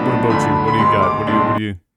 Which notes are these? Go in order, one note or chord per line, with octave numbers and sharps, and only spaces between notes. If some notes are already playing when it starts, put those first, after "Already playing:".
Already playing: B1 A2 F3 B3 D4 B5
D2 D3 A3 D4 B5
B5
D2 C3 G#3 C6
D6
B1 A2 G#3 D4 C6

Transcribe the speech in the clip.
What about you? What do you got? What do you? What do you?